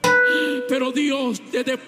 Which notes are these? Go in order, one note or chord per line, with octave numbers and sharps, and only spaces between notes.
B4